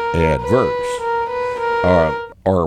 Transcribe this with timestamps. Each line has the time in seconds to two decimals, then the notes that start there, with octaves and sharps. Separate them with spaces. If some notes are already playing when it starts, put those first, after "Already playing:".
Already playing: A#4
0.42 B4
1.01 A#4
1.31 B4
1.60 A#4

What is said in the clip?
adverse are are